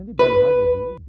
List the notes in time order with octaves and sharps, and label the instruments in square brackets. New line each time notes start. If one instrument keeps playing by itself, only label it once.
[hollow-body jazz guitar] B4